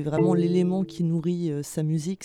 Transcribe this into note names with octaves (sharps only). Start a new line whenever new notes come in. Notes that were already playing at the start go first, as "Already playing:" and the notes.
D3 E4 A4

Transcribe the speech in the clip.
vraiment l'élément qui nourrit euh, sa musique.